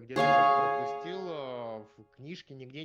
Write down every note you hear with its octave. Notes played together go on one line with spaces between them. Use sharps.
G#4 C#5 F5 G#5